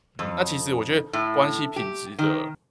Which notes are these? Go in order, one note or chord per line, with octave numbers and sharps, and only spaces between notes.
F2
A2
G4
D#3